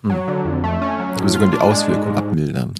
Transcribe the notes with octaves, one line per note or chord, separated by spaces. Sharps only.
F#3
D3
F2
A3
C#4
F#3
A2
F4
D4
G#3
G#2
G#2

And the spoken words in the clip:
Hm. Aber sie können die Auswirkungen abmildern.